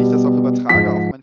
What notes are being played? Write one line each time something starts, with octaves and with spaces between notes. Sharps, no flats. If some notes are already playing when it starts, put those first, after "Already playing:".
Already playing: B2 G3
G#2 F3 B6